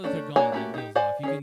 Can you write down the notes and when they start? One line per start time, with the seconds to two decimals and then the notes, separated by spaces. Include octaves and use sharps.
0.04 A3 C#4 D4
0.36 A#3 D4 F#4 C#5 G#5
0.52 A3 A#3 C#4 F#4 G4
0.74 D#4 G4
0.95 C5 D5 F#5 G#5
1.23 C#4 G#4 C#5